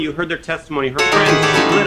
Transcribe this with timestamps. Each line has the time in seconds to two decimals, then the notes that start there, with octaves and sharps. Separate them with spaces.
0.98 F4 F#4 A4 C#5 F#5
1.12 A#2 D#3 G#3 D#4 G4 A#4
1.25 A2 D#3 E3 G#4 B4 F#5
1.42 F#4 G4 A4 C#5 D5
1.53 F#3 G3 A3 C#4 D#4 F4
1.69 D3 A4